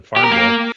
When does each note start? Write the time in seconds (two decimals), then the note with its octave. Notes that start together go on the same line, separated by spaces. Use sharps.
0.16 G4
0.24 A#4
0.31 A#3